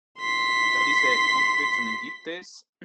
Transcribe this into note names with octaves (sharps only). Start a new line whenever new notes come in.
C6 B6